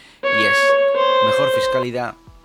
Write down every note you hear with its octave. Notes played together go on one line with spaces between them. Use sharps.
C#5
C5